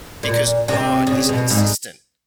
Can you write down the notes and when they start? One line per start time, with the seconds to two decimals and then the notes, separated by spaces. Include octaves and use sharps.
0.23 A#2
0.68 C3
1.07 C#3
1.29 B2
1.50 G#2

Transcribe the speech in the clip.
because God is consistent